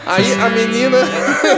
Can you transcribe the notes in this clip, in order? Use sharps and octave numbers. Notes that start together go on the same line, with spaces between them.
E3 G3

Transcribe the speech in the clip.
Aí a menina,